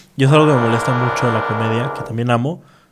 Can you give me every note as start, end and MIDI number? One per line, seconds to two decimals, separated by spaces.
0.25 2.11 36
0.25 2.11 44
0.25 2.11 49
0.25 2.11 52
0.25 2.11 62
0.25 2.11 70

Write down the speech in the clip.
yo es algo que me molesta mucho de la comedia, que también amo,